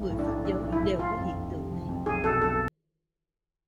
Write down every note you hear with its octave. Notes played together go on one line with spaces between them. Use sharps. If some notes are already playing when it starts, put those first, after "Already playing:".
Already playing: B1
A2
D4
B1
F3 D4
B1
E4
A2
F3 F4
F2
F1
C3
F3
F2
B1 G#4
B2 A4
B1 A4